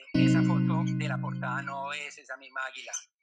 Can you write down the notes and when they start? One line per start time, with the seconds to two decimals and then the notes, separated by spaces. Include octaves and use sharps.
0.14 C3 F#3 C4 D#4